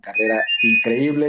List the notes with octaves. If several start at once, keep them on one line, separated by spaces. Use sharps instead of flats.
D#7
A#6
A6
F7
D#7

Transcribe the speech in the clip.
carrera increíble.